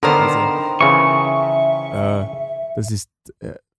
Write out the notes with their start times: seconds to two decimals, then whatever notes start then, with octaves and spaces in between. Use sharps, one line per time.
0.03 D3 D#3 B3 A#4 C5
0.81 C#3 E3 E5 C#6